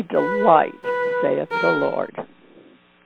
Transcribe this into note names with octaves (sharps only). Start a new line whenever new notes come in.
B4
B4
A#4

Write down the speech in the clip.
delight, saith the Lord.